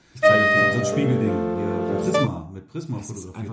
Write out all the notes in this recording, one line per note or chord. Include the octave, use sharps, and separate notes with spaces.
G2 D#5
G2
A3
F3
A3
G2
D5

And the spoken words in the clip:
Ich zeige euch den. So, so ein Spiegelding, hier, ein Prisma, mit Prisma ist fotografiert.